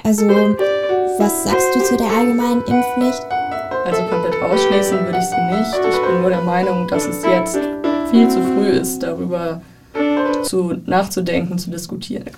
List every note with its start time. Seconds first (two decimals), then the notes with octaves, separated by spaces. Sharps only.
0.18 A4
0.29 G4 C5
0.59 G4 D5
0.89 F#4
1.20 E4
1.50 F#4 C5
1.80 G4
2.10 A4
2.40 B4
2.71 B4 F#5
3.01 E5
3.31 F#5
3.51 E5
3.71 C5
3.92 A4 E5
4.11 B4
4.32 A4
4.52 G4 B4
4.72 D5
4.92 E5
5.13 F#5
5.32 F#5
5.52 E5
5.73 F#4 D5
5.84 A4
5.93 B4
6.03 C5
6.33 B4
6.63 B4
6.94 D4 A4
7.23 E4 A4
7.54 D4 G4
7.84 D4 E4
8.14 C4 F#4
8.45 F#4
9.95 D4 A4
10.17 C5
10.26 B4